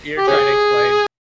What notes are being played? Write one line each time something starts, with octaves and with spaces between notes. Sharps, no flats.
G4
C#4 G#4